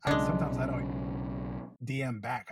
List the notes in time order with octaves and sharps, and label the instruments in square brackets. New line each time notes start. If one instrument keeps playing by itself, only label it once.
[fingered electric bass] B1 C#3 [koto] G#3 D4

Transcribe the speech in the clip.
I sometimes I don't DM back.